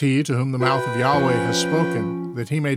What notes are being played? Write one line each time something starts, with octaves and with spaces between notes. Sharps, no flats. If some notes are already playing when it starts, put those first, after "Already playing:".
F#4 B4 E5 G5 B5
F3 C#4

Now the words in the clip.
he to whom the mouth of Yahweh has spoken, that he may